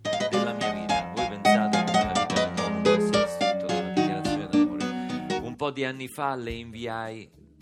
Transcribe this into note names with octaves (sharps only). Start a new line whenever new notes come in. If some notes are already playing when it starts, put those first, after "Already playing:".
F2 D#5
F5
B4 D#5
G#3 D5 F5
F3 D#5 F#5
F2 F5 G#5
F2 F5 G#5
G#3 D#5 F#5
F3 F5 G#5
F5
D#5 F#5
F2
D5 F5
F2
B4 D#5
G#3 A#4 D5
F3 G#4 B4
F2 A#4 D5
F#2 D5 F5
F#3 F4 G#4
D#3 D#4 F#4
F#2 D4 F4
F#2 A#3 D4
F#3 B3
D#3 B3
F#4 A#4